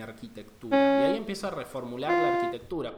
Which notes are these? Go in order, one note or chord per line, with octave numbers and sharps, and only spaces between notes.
C#4
F4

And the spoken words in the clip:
arquitectura. Y ahí empiezo a reformular la arquitectura.